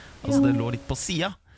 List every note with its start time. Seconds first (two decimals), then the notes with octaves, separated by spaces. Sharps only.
0.27 C#4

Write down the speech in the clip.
Altså det lå litt på sida.